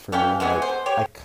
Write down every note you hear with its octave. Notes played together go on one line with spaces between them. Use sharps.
E3 C#4 F5 G5
E3 G#3 B3 G#4
C5
G4 C#5